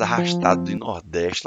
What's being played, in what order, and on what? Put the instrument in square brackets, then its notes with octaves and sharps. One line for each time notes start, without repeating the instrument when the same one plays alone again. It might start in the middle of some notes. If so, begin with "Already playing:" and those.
Already playing: [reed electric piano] F3
F3
C4